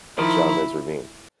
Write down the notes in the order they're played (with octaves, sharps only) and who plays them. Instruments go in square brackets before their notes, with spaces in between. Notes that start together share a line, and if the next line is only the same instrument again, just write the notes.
[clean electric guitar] D#3 F3 [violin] E4